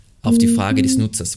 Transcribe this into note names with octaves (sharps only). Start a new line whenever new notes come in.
A#3
C4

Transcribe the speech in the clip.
auf die Frage des Nutzers?